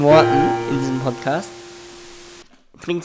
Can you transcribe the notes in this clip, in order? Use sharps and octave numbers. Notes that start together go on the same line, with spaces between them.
A#2 A#4 G5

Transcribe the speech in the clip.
Worten in diesem Podcast, klingt